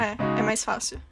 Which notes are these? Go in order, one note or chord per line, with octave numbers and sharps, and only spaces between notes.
C#3 G#3 D#4 F#4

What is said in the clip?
é. É mais fácil.